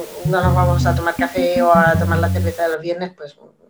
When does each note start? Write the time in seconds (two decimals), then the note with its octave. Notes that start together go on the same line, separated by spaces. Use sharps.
0.25 D#3
0.43 E2 C3 E3
0.81 B3
1.19 C4
1.38 C4
1.56 B3
1.75 F#3
1.86 D#3
1.94 F#2 E3
2.13 D#3